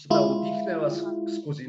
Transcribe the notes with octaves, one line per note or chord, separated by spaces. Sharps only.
G#3 E4 F4